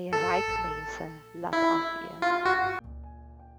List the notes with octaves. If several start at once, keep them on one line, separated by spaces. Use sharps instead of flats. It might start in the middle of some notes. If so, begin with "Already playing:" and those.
A4
E4
F4
F#4